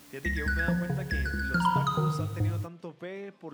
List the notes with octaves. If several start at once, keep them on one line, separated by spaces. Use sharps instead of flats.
C#2 A#6
G#6
C#2 F#6
G#6
F3
C#3
C#2 G#6
F#6
C#2
F#6
F3 F6
A#5
B5
C#3
D#6
D#3
G#2
G#2